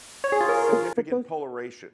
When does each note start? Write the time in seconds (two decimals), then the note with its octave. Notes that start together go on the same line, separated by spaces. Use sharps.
0.24 C#5
0.32 G#4
0.41 F4
0.49 A#4